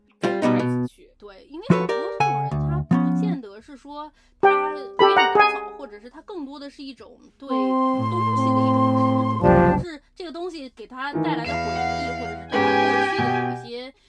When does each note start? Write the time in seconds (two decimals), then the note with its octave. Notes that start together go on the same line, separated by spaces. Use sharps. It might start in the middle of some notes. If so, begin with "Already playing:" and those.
0.24 G3 F4
0.42 B2 G3 B3 D#4
0.59 B2
1.70 F3 F4 F#4 A4 B4 C#5
1.89 G4 A#4 D5
2.20 C#3 A4 F#5 G#5
2.51 D2
2.91 F3 B3 C#4
4.43 G4 G5
4.99 G4 A4 B5
5.16 F#5 A#5
5.35 G#4 G#5
7.50 C4 C6
7.95 A2
8.38 C4
9.41 F#1 C2 F3 D4 G4 A5
11.13 D#3 E3
11.44 E2 F5 E7
11.76 F#5
12.52 G#2 B3 C#4 G4 G5 G#5
13.18 B2